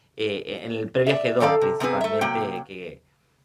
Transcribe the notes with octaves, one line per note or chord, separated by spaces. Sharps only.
D5 E5
F#2 D#3 A4 D5 F5
C3
C3 B3 C4 G#4 B4
A3 E5
C3 F#3 A#3 G5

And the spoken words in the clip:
en el previaje 2 principalmente, que